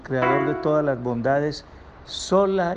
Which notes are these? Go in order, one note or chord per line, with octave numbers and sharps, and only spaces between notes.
E4 F#4 F5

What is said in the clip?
creador de todas las bondades sola